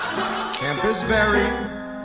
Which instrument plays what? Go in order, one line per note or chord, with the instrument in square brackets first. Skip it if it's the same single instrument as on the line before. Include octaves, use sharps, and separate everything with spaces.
[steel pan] F#4 G4 D#5
F#4 C5 C#5
A#3 G#5
B3 G4 A#4 D#5 F#5 B5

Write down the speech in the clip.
Camp is very